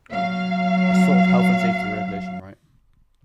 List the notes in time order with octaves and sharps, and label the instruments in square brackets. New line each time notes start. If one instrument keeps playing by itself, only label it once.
[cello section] F#3 F5